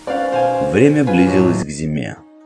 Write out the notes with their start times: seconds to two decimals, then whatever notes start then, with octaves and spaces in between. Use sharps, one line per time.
0.07 C#4 B4 C5 D5 F5
0.32 B2 C5 F5 G#5
1.07 F4 B4 G#5
1.27 B1 A2 F#3